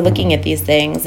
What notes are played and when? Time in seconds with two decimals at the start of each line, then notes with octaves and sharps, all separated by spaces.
0.05 A2
0.11 G#2
0.19 F#2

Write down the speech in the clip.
looking at these things.